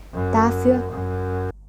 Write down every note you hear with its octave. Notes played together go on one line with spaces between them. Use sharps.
F#2
F#2